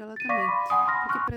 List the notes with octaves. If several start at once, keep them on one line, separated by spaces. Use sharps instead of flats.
A6 D#7
D5 F5 C#6 D6 A#6 B6
B5 C6
F#5 G#5 D#6
B5 C6 F6 A#6
C6 C#6 F6 F#6